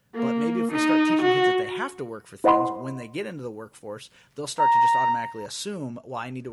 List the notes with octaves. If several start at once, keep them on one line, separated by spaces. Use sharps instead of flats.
A#3
D#4
F#4
E4 C5 D#5 F#5 B5 C6
A#5